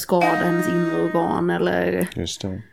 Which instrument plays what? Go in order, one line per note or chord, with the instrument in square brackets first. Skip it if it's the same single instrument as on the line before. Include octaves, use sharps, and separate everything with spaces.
[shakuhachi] D#4 [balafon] F5 F#5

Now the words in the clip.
skada hennes inre organ eller Just det.